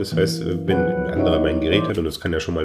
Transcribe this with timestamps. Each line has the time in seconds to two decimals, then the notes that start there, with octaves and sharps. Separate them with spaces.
0.12 E3 A#3
0.68 F3 F#3 G#4 B4 F#5
1.16 D#4 E4 F#4 G4 C#5
1.72 E3 A#3 C5 D5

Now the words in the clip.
Das heißt, äh, wenn ein anderer mein Gerät hat, und das kann ja schon mal